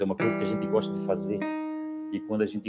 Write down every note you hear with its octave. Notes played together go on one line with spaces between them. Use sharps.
E3 G3
D#4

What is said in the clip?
é uma coisa que a gente gosta de fazer, e quando a gente